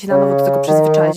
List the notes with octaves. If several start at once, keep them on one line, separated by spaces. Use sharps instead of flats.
C#3
D#3